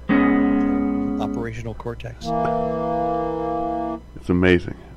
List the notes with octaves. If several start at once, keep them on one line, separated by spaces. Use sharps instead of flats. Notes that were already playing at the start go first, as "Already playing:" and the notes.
G#3 B3 C#4
E3 A#3